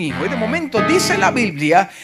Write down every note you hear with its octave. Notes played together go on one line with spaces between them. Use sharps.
F2
G2 C3 D#3 A3 G#4 D#5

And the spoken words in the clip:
hijo y de momento dice la Biblia